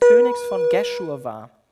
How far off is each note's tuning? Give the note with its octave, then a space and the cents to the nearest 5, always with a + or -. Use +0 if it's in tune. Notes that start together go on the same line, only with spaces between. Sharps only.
B4 -35